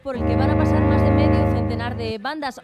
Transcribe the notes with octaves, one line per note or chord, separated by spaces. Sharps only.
D#2 G#2